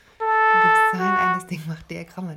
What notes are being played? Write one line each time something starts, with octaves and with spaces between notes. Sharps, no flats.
A4
F#4